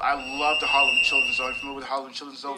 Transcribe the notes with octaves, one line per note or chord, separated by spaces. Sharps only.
E7 F7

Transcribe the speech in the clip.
I love the Harlem Children's Zone. Are you familiar with the Harlem Children's Zone?